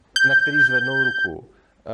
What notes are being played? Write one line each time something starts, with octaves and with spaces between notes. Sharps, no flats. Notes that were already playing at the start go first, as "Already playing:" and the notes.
G6